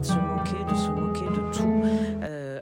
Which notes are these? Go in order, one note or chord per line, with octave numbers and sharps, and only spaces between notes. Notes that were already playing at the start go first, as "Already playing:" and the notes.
Already playing: E2 C#3 E3
G3
G3
G#3
G#3
G#3
A3